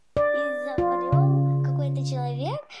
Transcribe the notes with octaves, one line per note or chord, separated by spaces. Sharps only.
D5
F4
C#3